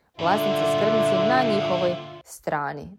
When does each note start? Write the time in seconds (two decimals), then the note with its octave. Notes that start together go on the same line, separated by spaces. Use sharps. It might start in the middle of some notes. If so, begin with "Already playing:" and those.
0.19 G2 A#2 D3 F4 E5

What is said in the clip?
vlasnici skrbnici na njihovoj strani.